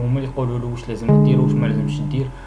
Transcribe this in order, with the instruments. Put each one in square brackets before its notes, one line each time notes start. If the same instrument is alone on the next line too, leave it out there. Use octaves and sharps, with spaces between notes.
[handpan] D3 [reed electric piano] G#3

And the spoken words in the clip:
هما اللي يقولوا له واش لازم دير واش ما لازمش دير